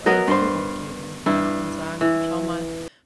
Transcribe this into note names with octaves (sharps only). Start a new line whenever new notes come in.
F#3 B3 A#4 D#5
G2 C5
G2 E4
E3